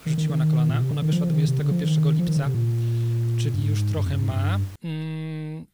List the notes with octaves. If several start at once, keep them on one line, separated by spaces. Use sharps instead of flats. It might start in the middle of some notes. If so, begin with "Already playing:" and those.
D#3
D#3
D#3
A#2
C3
D3
D#3
F3
D#3
C3
D3
F3
D#3
F3
D#3
D3
C3
A#2
G2
G#2
G2
F2
G2
G#2
G2